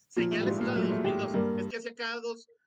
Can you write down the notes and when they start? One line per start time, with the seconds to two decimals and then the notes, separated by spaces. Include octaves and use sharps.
0.16 A#2 F3 A#3
0.31 A2 A3
0.40 G3
0.46 G#2 G#3 F4
0.61 A#2 A#3
0.76 F#3 A3
0.84 G#3
0.91 A2 A3
1.04 G#2 G#3 G4
1.34 G2 G3 A#3